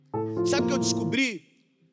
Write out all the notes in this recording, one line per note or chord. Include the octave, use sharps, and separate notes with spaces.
A2 A4
F3 F4
F3 A#3
A2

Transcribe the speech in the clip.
Sabe o que eu descobri?